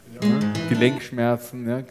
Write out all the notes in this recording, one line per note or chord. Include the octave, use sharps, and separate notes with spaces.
G#3
G#2
E3
D4